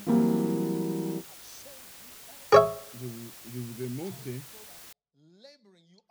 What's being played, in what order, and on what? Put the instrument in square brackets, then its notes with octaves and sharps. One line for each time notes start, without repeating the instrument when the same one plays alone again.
[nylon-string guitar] E3 F#3 G3 A#3 C4 F4
[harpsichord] G#4 C#5 E5